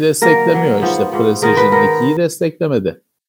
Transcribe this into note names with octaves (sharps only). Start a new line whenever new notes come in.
D3 F#3 A#3 A#4
D3 F#3 A#3
G#2 F3 B3
G#2 F3 B3
D#3 G#3 B3 A#4
B4
D#3 G#3 B3 A#4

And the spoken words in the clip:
desteklemiyor işte Precision 2'yi desteklemedi.